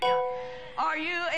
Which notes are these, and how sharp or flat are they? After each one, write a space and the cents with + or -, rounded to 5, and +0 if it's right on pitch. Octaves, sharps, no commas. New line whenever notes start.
B4 +35 F#5 +0 B5 +0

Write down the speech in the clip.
you? Are you